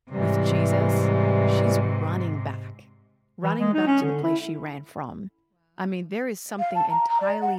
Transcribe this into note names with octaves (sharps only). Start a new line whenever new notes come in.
G#2 C3 E3 G3
E3
G#3
D#4
C#4
D3
E4
F5
A5
A#5
A#5
D5
F#5